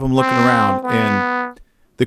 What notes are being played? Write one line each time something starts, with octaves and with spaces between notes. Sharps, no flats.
C4
B3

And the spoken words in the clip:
them looking around, and the